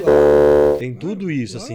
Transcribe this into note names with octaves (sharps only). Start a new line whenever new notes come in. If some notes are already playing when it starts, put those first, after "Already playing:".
D2